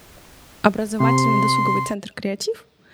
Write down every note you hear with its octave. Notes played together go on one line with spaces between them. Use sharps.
C3 C6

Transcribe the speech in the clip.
образовательно-досуговый центр «Креатив»,